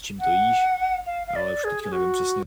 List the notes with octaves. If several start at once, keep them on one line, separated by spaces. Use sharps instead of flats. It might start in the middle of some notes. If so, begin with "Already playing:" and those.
F#5
F5
F5
D5
G#4
G#4
F#4